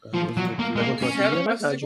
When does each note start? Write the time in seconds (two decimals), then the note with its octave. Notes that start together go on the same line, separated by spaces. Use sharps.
0.14 F3
0.37 F#3
0.59 A#3
0.76 G#3
0.81 A#3
1.03 C#4